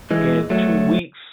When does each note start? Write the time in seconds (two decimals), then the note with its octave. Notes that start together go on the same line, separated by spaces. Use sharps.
0.11 E3 G#3
0.50 F#3 A3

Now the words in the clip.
in two weeks,